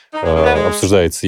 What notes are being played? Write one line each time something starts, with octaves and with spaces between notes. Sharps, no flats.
D#4
G#3
C#3
B3
G#3